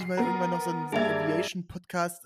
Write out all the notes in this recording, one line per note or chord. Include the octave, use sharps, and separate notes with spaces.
C7
B3 A#4
G2 A#3 G#4 E5 G#6